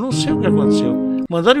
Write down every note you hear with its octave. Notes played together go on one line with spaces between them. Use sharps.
D#3
G#2
G#3
D#4
C4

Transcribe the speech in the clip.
não sei o que aconteceu. Mandaram